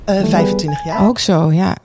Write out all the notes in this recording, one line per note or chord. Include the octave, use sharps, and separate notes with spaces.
D#3 E3 G3 A3
G3 B3 G#4 B4
G#5
E5 A5 B5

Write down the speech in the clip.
eh 25 jaar. Ook zo, ja.